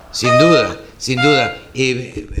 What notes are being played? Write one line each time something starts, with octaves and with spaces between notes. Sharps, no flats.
D#5
F5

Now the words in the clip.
Sin duda, sin duda. Eh,